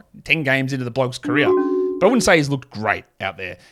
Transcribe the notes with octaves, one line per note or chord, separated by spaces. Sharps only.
D4
G#4
F#4
C#4